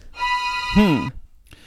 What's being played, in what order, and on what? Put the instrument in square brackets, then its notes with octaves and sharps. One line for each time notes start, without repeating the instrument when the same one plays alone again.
[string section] B5 D#6 F6